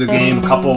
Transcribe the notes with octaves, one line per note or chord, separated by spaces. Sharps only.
G#3
F3
F#3
F#3
F#3